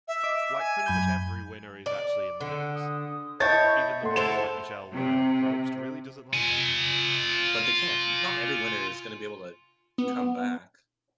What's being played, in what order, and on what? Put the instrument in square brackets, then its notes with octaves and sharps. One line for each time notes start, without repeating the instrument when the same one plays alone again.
[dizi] E5
[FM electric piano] D#5 D6
[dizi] G#5
[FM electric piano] F#2 B5 G6
[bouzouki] D5
[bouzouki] D3 [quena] F#5
[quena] D#6
[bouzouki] E4 C#5 [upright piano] D#5 A5 A6 [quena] G6
[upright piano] A3 C6 [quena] F#5
[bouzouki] E4 A4 C5 [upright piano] E7
[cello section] C3
[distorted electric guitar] F4 G#5
[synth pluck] B3